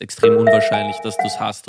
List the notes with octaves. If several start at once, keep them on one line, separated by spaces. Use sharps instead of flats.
A#4
E5
G#5
F#5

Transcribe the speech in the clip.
extrem unwahrscheinlich, dass du es hast